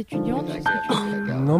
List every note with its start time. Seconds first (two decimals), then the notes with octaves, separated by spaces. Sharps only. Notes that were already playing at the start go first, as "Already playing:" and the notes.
0.12 D3 D#3 F3
0.66 A5 F#6 G6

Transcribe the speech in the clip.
étudiantes que tu- Non,